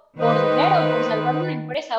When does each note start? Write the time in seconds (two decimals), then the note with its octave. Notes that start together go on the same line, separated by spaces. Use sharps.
0.20 D#3 B4 C5 D#5